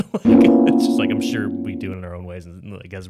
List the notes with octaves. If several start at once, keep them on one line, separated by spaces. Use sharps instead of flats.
A#3 B3 C#4 E4 F4